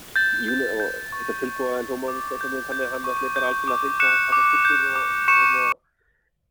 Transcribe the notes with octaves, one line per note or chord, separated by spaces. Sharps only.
G6 A6
G6
G6
C#6
G6
C#6
D6
G6
G6
C#6
G6
D6
F#6 C#7 E7
D6
G6
D6
C#6 C#7 E7